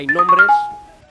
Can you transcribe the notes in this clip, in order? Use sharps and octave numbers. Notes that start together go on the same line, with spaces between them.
A6
D#6
C#6
F6
G#5